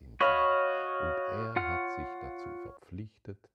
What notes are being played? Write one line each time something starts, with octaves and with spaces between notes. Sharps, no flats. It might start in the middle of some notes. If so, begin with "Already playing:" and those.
F#4 C#5 D#5 F5 B5 C#6
F4 F#5 F6